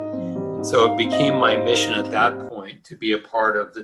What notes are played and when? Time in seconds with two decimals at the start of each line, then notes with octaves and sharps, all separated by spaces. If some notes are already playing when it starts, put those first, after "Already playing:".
Already playing: G#2 D#4 D#5
0.13 C4
0.36 G3
0.59 G#2
0.81 D#4 F5
1.04 C4
1.12 D#5
1.27 G3
1.43 C5
1.50 G#2
1.72 D#4 A#4
1.96 C4
2.18 G3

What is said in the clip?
Mm. And so it became my mission at that point to be a part of the